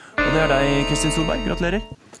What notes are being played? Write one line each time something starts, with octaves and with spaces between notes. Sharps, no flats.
E1 A3 D4 D#4 C5 A#5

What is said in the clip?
Og det er deg, Kristin Solberg. Gratulerer.